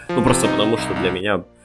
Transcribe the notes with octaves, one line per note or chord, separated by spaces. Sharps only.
F3
C3
D#4
D#4
C2
C2